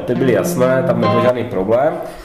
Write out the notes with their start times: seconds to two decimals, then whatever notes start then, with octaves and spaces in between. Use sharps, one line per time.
0.15 F3
1.03 G#3 C4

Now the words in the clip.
ty byly jasné, tam nebyl žádný problém.